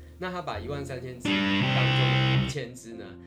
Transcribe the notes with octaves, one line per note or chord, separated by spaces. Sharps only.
G3 D4
C2 G4